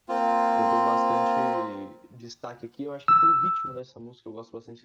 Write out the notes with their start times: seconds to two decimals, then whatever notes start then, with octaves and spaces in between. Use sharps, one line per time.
0.09 A#3 C4 F4
3.08 E6